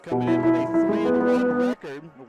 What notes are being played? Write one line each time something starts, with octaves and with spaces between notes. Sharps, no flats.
B2
E4
E4
E4
E4
G#3
B3
B3
B3
B3